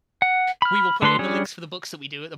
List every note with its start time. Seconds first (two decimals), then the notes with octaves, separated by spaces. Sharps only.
0.22 F#5
0.62 B5 F6
1.02 D3 A3 B4 C6
1.19 G3 C#4 D4 G#4